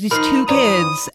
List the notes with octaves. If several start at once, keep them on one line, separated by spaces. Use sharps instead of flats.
D#3 F3 D#4 A#4 B5 F6 C7
F2 E3 C5 D5 A#5 D#6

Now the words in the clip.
these two kids